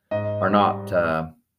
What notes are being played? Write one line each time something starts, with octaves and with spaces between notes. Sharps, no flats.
G#2 D#5
G3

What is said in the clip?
are not uh,